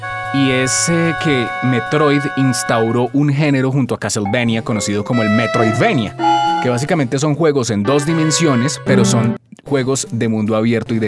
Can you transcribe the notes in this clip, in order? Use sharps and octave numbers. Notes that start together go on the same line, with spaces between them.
C#5 F#5
G5
G4 C5
E5
D#4 F4 F5
E4 F5 G#5 F#6
D4 G4
B4 C#5
B2 G3 A3